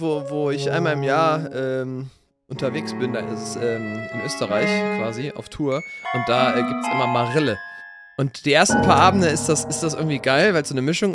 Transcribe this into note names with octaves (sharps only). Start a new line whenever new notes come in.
C#5
C#3
A2 F#3 F#4 G4
C#3
E5
C#4
G3 G#3 G#4
C#7
F5 F#5 B5 C#6 A6
A#3 B3 E5 D#6 E6 D7
F5 G#5 A5 B5 C6
G#6 A6
G1 C#2 A#3 A#4 G#5 F#6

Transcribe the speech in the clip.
wo, wo ich einmal im Jahr ähm, unterwegs bin, da ist es ähm, in Österreich quasi auf Tour und da äh, gibt es immer Marille. Und die ersten paar Abende ist das, ist das irgendwie geil, weil es so eine Mischung